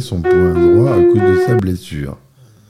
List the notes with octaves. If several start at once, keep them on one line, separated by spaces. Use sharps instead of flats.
F#4
F4
F4
F#4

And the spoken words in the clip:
son poing droit à cause de sa blessure.